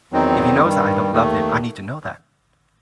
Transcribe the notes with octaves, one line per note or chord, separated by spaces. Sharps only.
E2 D#3 F#3 C4 D#4
G2 D#3 G3
D#2 D#3 A3